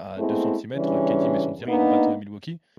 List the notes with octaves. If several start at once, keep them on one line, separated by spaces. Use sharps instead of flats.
G#3 A3 B3 C4 E4
C#3 E3 G3 C#4 D4
A#3 B3 D4 D#4